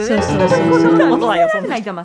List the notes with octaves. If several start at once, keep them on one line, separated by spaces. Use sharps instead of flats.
F2
D3
F#3
E3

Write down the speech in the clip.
ねそうそうそうそうそんなことないよそん。